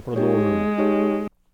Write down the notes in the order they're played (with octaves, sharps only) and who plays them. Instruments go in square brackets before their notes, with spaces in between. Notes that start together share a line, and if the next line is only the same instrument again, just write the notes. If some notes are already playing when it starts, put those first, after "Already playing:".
[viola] G#3 [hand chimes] D#4 G4 C#5
[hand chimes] D#4 G4 C#5